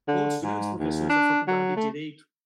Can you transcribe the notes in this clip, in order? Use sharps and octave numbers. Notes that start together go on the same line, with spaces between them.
D3
G#2
D#2
D4
F#3
A3